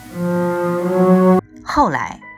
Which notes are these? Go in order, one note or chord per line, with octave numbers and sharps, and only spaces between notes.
F3
F#3